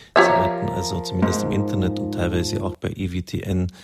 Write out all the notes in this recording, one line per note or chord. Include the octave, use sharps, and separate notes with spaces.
F3 G4 A#4 C#5 E5
G#2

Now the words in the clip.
Sie werden also zumindest im Internet und teilweise auch bei EWTN